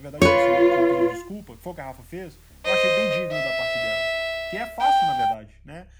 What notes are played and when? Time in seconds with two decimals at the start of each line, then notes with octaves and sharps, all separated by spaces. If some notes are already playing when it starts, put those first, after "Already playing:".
0.22 F4 B4 C#5
2.65 C5 D#5
3.31 E5
4.80 G5